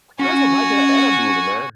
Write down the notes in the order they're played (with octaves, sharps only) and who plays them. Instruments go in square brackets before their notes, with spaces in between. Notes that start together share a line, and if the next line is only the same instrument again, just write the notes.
[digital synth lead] C#4 [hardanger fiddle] F#4 G#5